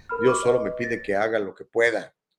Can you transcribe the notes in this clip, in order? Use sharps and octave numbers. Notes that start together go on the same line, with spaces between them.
A#4 B5 F6
F#4 C#6 D6 F6
B4 C#5 D#5
A6 A#6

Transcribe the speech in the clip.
Dios solo me pide que haga lo que pueda